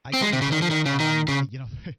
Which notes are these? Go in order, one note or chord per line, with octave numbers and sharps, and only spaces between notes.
C4
G#3
C3
C#3
D#3
F3
D#3
C#3
D#3
C#3